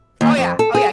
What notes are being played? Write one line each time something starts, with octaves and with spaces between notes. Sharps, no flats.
D#2
F2
A4
G#4